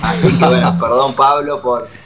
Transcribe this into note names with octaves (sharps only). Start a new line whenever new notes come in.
F3